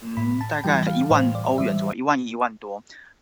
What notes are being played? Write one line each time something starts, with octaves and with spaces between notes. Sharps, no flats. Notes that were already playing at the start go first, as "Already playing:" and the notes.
A2 B5
A5
E3 G3 G5
F5
A2 C5
D5
E3 G3 E5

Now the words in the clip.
大概一万欧元左右，一万一万多。